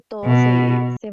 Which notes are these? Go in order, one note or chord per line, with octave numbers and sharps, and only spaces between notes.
B2